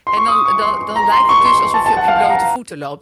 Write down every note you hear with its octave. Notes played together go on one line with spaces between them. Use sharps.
C6
C#6
D#6
C#6
C6
A#5
C6
C#6
C6
A5
A5
F#5
F5
F#5
A#5